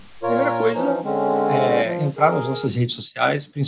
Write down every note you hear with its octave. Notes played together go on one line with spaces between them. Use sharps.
A#2 F4 A#4 C#5
E3 F3 C#4 D#4
D3 G#3 C4 C#4
F3
G#4 A#4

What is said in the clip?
Primeira coisa, é, entrar nas nossas redes sociais,